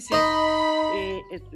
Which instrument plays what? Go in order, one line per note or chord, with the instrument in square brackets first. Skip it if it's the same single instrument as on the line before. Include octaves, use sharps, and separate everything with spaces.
[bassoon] D#4 [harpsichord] C5 D#5 [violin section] B5